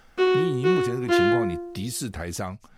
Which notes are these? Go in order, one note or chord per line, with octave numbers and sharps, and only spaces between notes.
F#4
F#4
F4